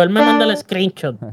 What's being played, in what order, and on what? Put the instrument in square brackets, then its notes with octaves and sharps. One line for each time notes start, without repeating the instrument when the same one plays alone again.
[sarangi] D4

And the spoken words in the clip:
Él me manda el screenshot